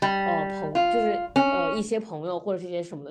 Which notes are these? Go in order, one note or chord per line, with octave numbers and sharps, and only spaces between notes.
G3
F4
C#4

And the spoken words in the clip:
呃朋，就是呃一些朋友或者是一些什么的。